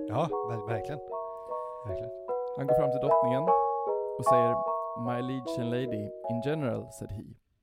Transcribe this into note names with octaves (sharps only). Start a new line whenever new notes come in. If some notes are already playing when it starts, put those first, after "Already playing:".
Already playing: D#4 A#4 C#5
G#4 B4 F#5 A#5 C#6
F#4 A#4 C#5 F#5
A#4 E5 A#5 C#6
B4 D#5 A#5 C#6
F#4 C#5 E5
B4 F#5 B5
B4 D#5 F#5
A#4 E5 G#5 B5
A#4 C#5 G#5 C#6
G#4 B4 D#5 A#5
B4 E5 G#5 C#6
A#4 E5 A#5 C#6
C#5 F#5 C#6
E4 B4 E5 B5
F#4 A#4 D#5
C#5 E5 G#5